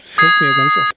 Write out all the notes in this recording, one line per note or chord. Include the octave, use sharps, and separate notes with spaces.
D#6 G#6 C7